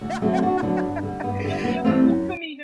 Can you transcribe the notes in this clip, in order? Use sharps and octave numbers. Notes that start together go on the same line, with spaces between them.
D2
D3 F#3 A3 C4
D2 D4 F#4
D3 F#3 B3 D4
G2
D3 G3
G2 B3
D3 G3 B3
F#2 B3
E3 G3 A3 C4
F#2